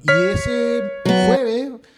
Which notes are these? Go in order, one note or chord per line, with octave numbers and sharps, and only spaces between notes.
C#5 F6 B6
F#3 B3